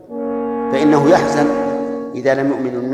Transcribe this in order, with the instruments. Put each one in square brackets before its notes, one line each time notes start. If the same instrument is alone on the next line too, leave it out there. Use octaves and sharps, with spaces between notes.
[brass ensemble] A#3 C#4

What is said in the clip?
فإنه يحزن إذا لم يؤمن